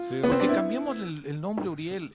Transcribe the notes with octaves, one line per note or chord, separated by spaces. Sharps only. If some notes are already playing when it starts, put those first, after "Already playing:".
Already playing: F4
B3
C4
D4
E4